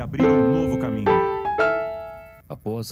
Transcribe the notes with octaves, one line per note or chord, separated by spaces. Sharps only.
C4 A4
G4 A4 A5 B5
G#5
A4 E5 F6